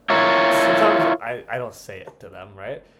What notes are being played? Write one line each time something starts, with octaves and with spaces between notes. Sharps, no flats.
E4 F4 A#4 C#5